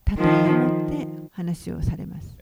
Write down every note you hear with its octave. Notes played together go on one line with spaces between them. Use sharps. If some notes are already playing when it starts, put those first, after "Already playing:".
D#3 F3